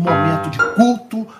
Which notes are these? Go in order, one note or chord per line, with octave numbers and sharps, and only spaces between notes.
G2
F6